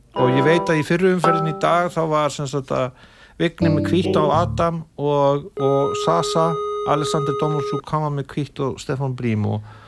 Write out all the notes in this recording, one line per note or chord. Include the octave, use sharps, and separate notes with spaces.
F3 G3 E4 B4 G5 B5
G3 E6
G2 E3 D4
D#3 F#3 G3
D2 A2
G#4 D#6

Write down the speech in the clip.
Og ég veit að í fyrru umferðin í dag þá var sem sagt að Vigni með kvítt á Adam og, og Sasa Alexander Domolsjúk hann var með kvítt og Stefan Brím og